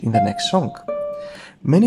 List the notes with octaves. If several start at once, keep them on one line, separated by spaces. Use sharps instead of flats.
F5
D5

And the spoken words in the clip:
in the next song. Many